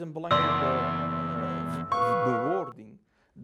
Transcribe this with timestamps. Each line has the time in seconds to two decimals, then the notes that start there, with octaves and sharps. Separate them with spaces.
0.31 F#1 E2 D5 C6 E6
1.92 B4 F5 C#6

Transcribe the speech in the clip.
een belangrijke uh, bewoording.